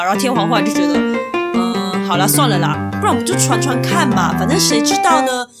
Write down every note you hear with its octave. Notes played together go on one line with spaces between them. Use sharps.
G3
E3
D4
D4
A#3
C5
F4
A#3
G3
G3
D3
D3
G3
G2
G2
A#3
C3
F4
C3
G3
E2
E2
E3
D4
G4
C4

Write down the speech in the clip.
然后天皇后来就觉得，嗯，好啦，算了啦，不然我们就传传看嘛，反正谁知道呢？